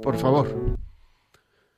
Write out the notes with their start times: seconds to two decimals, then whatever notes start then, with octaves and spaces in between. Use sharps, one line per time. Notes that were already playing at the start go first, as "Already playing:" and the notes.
Already playing: A2
0.09 E3
0.25 C3
0.39 C3
0.55 B2